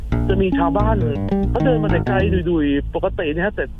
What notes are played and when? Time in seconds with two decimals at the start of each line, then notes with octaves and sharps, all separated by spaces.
0.12 A#1
0.52 C#4
0.79 A#1
1.01 A#2
1.15 G2
1.31 G3
1.43 A#1
1.60 D#3
1.89 G#1
2.07 B2
2.20 E2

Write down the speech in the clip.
จะมีชาวบ้านเขาเดินมาแต่ไกลดุยๆปกติเนี่ยฮะแต่